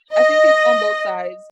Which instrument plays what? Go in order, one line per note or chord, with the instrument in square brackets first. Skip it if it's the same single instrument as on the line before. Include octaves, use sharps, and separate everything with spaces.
[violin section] D#5